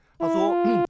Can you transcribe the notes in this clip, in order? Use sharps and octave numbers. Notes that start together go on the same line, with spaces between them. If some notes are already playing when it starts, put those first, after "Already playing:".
E4
F4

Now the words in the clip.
他说，